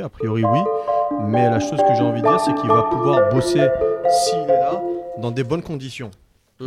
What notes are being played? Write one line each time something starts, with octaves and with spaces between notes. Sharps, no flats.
A4
D5 F5 C6
A4
D5 F5 C6
D4
G4 D5 G5
D4
G4 D5 G5
D4
A4 E5 A5 D6
D4
A4 E5 A5 D6
F4
C5 E5
F4
C5 E5
A4
C5 F5
A4
C5 F5
F4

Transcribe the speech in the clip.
A priori, oui. Mais la chose que j'ai envie de dire, c'est qu'il va pouvoir bosser, s'il est là, dans des bonnes conditions. Mm.